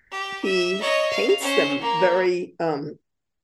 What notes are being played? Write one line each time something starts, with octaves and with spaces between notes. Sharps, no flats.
G4
E5
C#5 D#5
F5
C#4 C5
A#3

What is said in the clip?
he paints them very um,